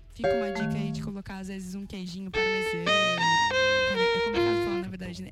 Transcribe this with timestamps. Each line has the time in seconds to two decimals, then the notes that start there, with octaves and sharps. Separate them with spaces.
0.24 G4 C#5 F5
0.55 D#3 A3
2.34 A4
2.86 D#5
3.20 A#5
3.53 C5
3.97 A#4
4.34 F4